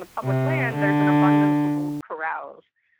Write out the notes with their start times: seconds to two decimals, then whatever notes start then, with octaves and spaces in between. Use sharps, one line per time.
0.24 C3
0.75 D3